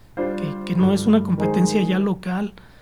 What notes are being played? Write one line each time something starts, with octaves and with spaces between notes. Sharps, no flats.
G3 D4 F4 C5
G2 D3 G3
D#3 G#3 D#4 G#4 C5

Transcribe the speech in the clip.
que, que, no es una competencia ya local,